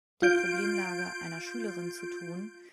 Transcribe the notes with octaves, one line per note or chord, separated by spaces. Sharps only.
F4 G6 D7